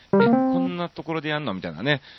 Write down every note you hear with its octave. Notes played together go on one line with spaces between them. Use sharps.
G3
A#4
A#3
C4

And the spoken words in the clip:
え、こんなところでやんのみたいなね、